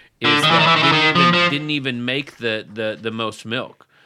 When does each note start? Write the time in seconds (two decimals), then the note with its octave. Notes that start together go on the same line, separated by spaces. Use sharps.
0.25 D3
0.43 D#3
0.51 E3
0.59 D#3
0.67 E3
0.76 D#3
0.83 E3
0.92 D#3
1.15 F3
1.33 F3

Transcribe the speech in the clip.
is that didn't even didn't even make the the the most milk